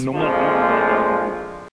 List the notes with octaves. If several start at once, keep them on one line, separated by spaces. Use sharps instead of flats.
A#1 F2 F3 G#3 F4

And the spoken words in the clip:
Nummer sieben bei Real Madrid jetzt.